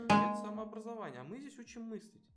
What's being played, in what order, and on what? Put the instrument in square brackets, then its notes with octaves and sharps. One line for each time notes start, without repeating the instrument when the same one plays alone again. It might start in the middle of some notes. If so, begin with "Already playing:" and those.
Already playing: [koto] A#3
G#3